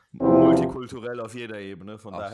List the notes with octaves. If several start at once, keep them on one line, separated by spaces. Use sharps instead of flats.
E2 C3 F3 C4 E4